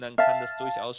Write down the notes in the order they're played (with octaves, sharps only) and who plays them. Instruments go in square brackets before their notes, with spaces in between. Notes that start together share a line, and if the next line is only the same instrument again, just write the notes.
[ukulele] E5 [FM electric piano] F5 A5